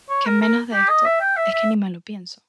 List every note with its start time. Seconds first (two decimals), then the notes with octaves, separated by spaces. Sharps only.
0.09 C#5
0.26 A#4
0.41 A#4
0.73 G4
0.89 D#5
1.05 E5
1.21 G5
1.37 E5
1.52 E5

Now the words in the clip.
que menos de esto es que ni me lo pienso.